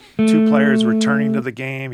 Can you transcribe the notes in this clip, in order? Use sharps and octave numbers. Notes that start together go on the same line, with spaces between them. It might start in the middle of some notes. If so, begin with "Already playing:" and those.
A3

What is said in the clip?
two players returning to the game.